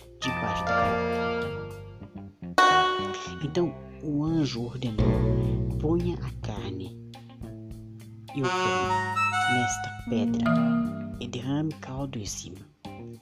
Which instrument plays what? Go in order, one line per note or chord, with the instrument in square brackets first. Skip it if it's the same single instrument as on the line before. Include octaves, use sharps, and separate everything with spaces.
[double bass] F2 [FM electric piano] D#5 A5 D6
[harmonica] A#3 [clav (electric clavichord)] D5 F5
[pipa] F#4
[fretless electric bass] B1 A2
[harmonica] F#3
A#5
E6
F#5
[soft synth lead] A#3
[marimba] E3 E5 D#6